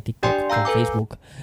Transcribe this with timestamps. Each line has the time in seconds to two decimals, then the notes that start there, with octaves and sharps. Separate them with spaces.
0.23 D4 G4 D5 G5 G#5 C6
0.50 F5 A#5 E6 G6 C7
0.65 A4 B4 G#5 D6